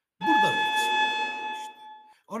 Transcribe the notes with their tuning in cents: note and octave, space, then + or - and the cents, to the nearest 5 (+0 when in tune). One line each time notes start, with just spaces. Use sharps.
A5 -40